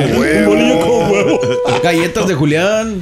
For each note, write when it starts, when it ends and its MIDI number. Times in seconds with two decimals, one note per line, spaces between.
0.24 0.82 63
0.94 2.20 71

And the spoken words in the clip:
Un bolillo con huevo. Galletas de Julián.